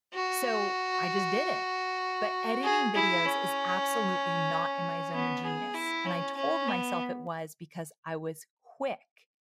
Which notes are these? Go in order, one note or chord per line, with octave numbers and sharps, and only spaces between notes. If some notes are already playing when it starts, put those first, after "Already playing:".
F#4
G#4
E4
C#4
B3
G#4
E4
C#4
C#4
B3